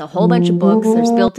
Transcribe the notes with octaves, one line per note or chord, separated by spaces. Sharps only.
F3
G3
A3
A3
A#3